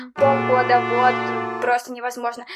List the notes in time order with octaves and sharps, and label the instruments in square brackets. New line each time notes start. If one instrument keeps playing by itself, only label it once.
[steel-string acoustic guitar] A#2 G#3 [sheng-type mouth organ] A#3 F4 A4 [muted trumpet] D4 [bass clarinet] F#4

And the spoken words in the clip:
Полгода, год, просто невозможно.